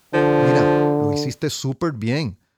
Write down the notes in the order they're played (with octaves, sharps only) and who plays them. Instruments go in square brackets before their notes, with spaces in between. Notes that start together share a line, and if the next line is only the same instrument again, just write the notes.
[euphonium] D3 [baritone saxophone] F3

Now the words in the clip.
mira, lo hiciste súper bien,